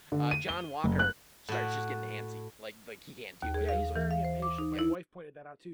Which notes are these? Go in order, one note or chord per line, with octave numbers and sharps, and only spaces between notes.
D3
D#7
G7
F#1
F#6
A2 F#4
D#2
G#4
F5
E3
F5
C5
D6
D#4
E4